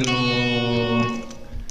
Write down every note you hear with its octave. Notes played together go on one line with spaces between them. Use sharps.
F#4